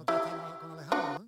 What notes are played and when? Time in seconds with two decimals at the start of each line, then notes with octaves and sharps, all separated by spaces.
0.08 E4 G4
0.92 D4 F#4